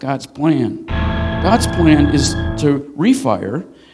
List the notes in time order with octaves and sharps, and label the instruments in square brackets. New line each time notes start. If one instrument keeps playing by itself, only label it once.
[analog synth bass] D#1 [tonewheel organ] E2 G#6 [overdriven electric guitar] A2 C3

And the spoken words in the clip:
God's plan. God's plan is to refire,